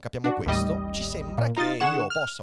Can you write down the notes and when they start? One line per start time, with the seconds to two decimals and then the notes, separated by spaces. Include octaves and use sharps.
0.24 D4 F#4
0.46 A1 D#2 G3 D#5
1.38 A#2
1.56 D#4 F4 D#5 A6
1.80 D3 G#4 F#5 C#6 E7
2.10 F6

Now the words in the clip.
capiamo questo, ci sembra che io possa